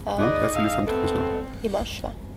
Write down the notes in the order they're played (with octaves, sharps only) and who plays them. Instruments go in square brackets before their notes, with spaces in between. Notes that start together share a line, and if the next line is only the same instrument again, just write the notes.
[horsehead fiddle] D#4 D#5 [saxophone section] G#4 B4 D5
[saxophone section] G#4 E5 F5
[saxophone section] A3 B3 A4 [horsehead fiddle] C4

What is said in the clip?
Ja. Mm, jag fyller 57 snart. I mars va?